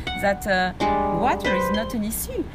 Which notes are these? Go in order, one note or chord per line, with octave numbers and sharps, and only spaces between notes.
F#5
G3 G#3 D4
B4 C5
C6